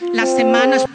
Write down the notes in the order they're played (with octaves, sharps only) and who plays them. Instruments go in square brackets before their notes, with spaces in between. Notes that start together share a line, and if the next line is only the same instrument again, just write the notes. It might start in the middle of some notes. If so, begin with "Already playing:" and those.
Already playing: [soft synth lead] F4
[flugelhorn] C4
[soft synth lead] A#4
G#4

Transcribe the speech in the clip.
las semanas